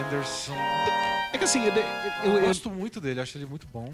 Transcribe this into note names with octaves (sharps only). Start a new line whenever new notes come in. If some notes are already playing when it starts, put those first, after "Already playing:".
Already playing: C3 E3 G#3 F5 G#5
C#3 G3 A#3 G5 A#5
C3 G3 A#3 F5 G#5
C3 F3 G#3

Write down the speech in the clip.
Anderson. É que assim, eu, eu, Eu, eu, gosto muito dele, acho ele muito bom.